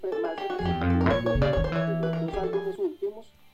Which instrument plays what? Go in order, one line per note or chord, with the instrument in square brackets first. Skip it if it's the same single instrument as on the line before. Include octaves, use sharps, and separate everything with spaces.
[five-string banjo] A4
G#4
G4
F#4
[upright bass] F2 [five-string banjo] G#4
[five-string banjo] G4
[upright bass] E2
F2
[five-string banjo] A4
A#4
[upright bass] A2
[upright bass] A#2 [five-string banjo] C#5
[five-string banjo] C#5
[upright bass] C3
[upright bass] C#3 [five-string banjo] D5
[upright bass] D#3 [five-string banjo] C#5
[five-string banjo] C5
[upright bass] E3 [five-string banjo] C#5
[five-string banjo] B4
A#4
G4
[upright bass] F3 [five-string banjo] G#4
[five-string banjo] A4
G#4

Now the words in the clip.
más representativas de, de los dos álbumes últimos